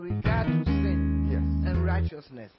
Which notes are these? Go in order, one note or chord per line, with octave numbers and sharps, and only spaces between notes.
G#2
B1 E2 G#2 C#3
D#3 E3 B3
D#2 G#3 A#3 C#4
E2